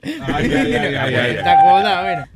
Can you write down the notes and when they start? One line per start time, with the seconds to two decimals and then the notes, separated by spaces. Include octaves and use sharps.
1.43 G5
1.83 F5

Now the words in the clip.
Ay, ay, ay, ay, ay, ay. Está acordado, mira.